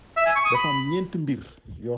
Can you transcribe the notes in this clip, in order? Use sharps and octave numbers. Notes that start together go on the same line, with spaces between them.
E5
G#5
C#6
D#6
B5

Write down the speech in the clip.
dafa am ñeent mbir